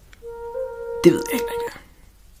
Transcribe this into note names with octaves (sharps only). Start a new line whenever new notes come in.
A#4
C5
A#4